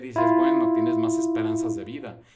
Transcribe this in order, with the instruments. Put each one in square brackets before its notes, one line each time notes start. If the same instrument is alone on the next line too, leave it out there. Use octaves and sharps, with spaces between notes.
[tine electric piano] E4 F4